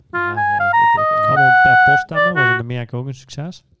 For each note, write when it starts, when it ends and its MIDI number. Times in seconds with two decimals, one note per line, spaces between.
0.14 0.31 65
0.37 0.56 80
0.60 0.70 77
0.73 0.95 82
0.97 1.36 75
1.37 1.98 78
2.15 2.28 74
2.36 2.56 66